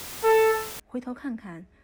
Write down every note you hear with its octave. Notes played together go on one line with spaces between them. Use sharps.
A4